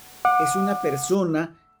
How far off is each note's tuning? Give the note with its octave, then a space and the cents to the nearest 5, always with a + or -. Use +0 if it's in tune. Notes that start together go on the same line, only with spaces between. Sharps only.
F#5 -25 D6 +25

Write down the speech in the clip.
es una persona